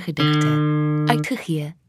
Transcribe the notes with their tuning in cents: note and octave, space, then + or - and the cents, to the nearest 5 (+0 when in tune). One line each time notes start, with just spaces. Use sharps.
D3 +45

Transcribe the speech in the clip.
gedigte uitgegee